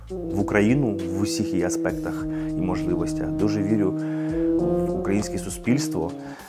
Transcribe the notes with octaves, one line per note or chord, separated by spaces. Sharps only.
F#3
F3
E3
D#3
E3
F3
F3
F#3
F3
F3
D#3
C#3